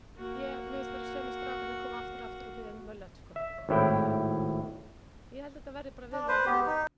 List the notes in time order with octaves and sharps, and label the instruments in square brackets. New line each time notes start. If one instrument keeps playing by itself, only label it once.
[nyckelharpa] A#3 F#4
[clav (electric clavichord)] E5
G#1 A2 E4 G5
[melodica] D4
B4 C5
B3 G4
D#4